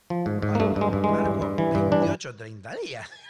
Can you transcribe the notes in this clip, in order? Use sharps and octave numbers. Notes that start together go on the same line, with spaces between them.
F3
G#2
G#2
A#3
G2 A3
G2
G#3
G2
G#3
E3
G2
G2
E3
G2
E3 D4